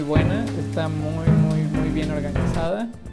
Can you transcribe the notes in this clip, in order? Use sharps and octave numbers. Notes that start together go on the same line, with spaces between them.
G#2 C#4
D#3 G#3
F#1 C4
F1 A#1 G#2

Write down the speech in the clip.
buena, está muy, muy, muy bien organizada,